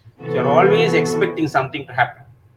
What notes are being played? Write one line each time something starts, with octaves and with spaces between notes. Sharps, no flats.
C3 E3 B3 F#4 A4